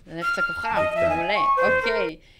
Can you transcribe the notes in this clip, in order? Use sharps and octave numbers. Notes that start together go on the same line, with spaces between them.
F6
F6
A5
D#5
E5
G#5
C#6
C5
A#4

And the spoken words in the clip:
ללכת לכוכב, מעולה. כן. אוקיי.